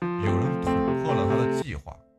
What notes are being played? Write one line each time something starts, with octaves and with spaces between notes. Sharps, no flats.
F3
A3 C4
F3
A3 C4
C3
A3 C4
C3